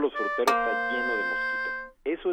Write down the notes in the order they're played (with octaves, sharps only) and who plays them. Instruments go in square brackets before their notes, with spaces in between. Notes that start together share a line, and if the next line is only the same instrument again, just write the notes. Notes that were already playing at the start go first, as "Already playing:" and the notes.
[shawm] D5
[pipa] A#3 [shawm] C5